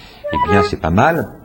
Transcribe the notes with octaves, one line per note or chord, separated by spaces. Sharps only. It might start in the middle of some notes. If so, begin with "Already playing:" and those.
D5
B5
G#4